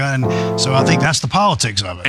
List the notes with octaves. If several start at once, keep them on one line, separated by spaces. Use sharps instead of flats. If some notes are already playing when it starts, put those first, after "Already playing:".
A2 F3 A3
A#2 F3 G#3 C4